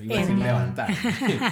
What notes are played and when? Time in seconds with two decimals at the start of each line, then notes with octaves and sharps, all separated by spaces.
0.18 F3
0.29 G3
0.41 B2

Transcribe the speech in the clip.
Iba a decir levantar.